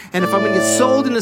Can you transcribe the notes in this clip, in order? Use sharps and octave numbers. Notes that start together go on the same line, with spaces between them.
A2 D5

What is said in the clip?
And if I'm going to get sold into